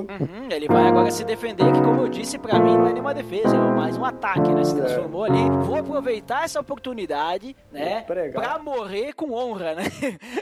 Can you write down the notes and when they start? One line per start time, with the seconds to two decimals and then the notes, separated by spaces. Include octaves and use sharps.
0.69 G#2 F3 A#3
1.60 C#3 F#3 B3 D#4
2.52 A#2 F3 A3
3.44 B2 G#3 C4 E4
4.36 D3 F3 A3 D4
5.28 F#2 C#3 F#3